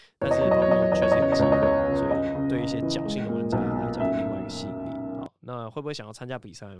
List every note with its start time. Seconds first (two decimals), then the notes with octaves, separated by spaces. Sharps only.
0.21 E2 C#5
0.31 D#5
0.41 F#3 C#5
0.51 D#5
0.62 C#5
0.68 F#3 D#5
0.82 C#5
0.92 E2 D#5
1.02 C#5
1.12 C#3 D#5
1.22 C#5
1.32 D#5
1.39 C#2 C#5
1.52 D#5
1.63 C#3 C#5
1.87 C#3
2.11 C#3 D#5
2.35 C#3
2.58 C#3
2.82 E3
3.05 G#3
3.29 A#2
3.52 B1
3.77 A#2
4.00 F#2 E5